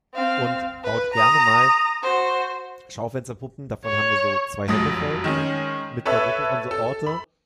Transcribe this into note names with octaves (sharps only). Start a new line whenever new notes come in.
C4 F5
B4
A#5 D#6
F#4 C5
C#5
F1 B1 F#2 D#6 A#6
D#3 G#3 C#4
A4 B4 C#5 E5 A5 E6
A4
B5